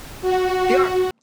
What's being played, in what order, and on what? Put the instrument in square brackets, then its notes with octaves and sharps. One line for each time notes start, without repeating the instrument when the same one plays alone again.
[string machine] F#4